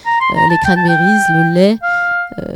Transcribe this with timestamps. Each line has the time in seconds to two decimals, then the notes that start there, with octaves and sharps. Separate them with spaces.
0.06 A#5
0.20 C6
0.36 A#5
0.50 A5
0.65 G5
0.77 A5
0.89 G5
1.83 F5